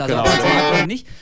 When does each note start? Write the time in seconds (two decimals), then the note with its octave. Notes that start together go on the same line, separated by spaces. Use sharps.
0.24 C3 C4 F#4
0.43 C#3 F3 C4
0.56 D3 C4
0.71 F3 G3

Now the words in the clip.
Also genau. ob man es Ja. mag oder nicht.